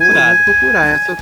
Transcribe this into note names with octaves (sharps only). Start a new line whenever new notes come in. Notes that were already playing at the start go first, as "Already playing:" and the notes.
Already playing: G#5